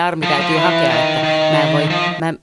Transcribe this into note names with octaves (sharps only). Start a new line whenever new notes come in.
F3
F3
E3
D#3
D#3
F3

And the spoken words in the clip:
armi täytyy hakea, että mä en voi, mä